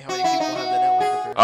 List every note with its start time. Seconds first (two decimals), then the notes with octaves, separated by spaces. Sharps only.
0.09 F#4
0.24 E4
0.40 D#4
0.56 F#4
1.00 G#4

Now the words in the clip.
How many people have the network? Apparently.